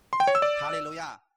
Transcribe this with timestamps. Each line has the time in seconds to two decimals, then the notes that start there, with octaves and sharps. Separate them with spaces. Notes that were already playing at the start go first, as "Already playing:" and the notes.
0.13 C6
0.20 G5
0.27 C#5
0.35 E6
0.42 D5